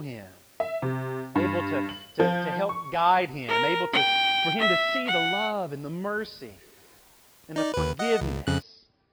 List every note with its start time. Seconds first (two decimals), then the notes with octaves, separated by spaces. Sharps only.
0.60 E5
0.82 C3
1.35 G2
1.89 F#7
2.20 F3
2.69 C#6
3.48 A#4
3.93 G5
4.60 E5
5.07 F#5
7.56 D#4 D5
7.74 D#2 B4
7.99 D#5 F#5
8.21 C#2
8.47 F2 C#3 F#6